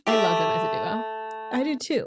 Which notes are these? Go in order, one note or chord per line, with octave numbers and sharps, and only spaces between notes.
A3 G4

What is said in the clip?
I love them as a duo. I do too.